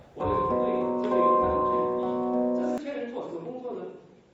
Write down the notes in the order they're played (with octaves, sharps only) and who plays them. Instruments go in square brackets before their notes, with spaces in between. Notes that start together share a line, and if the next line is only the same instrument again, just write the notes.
[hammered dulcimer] F#3 C5
B2
F#3
B2 C5
F#3
B2
F#3
B2